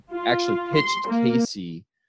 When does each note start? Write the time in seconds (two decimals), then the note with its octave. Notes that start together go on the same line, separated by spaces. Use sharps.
0.13 F4
0.76 C6
1.09 A#3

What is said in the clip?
actually pitched Casey